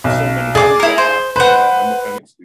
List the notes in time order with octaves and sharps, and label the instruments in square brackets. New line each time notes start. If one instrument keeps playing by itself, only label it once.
[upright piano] B1
[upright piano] G#4 [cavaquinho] D5 D6
[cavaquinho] E4 A#4
C5
[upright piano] B4 [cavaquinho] C5 F#5